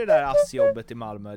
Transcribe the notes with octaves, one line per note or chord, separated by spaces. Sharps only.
D#5
D5
C#5